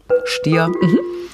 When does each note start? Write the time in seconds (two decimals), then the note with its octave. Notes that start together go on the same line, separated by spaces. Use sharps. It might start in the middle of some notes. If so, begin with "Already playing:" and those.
0.10 B4
0.52 A4
0.67 F4
0.75 G4
0.81 F4